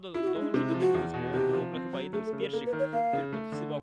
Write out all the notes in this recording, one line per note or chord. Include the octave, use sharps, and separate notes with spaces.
E4 F4
G4
F#4
G#3
D4
C3 D4
E4
F3
F#4
E2
B2
C3 G4
F3
C4
F#3
A3 G#4
A4
C#3
A#4
A#3 A4
B4
D#3
C#5
A#3 F5
C#3
A3
D3